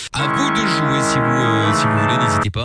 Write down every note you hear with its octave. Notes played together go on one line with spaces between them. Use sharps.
D#3 G#3 C#4 E4 C#6
C#3 E3 A3 D#4 B5
A5